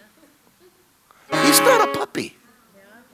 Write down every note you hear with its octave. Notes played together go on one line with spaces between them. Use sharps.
A#2 D#3 C#4 G#4